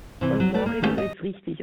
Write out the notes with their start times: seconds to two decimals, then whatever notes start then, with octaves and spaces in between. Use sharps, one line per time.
0.21 C3 E3
0.40 F#3
0.54 A3 B4 D5
0.66 A#3
0.82 D#3 G3 A3 B3 C#4 G4
0.98 D#5